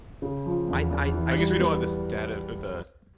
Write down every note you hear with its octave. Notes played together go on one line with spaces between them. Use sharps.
C#3
F3
E2
E2
E3
G3
B3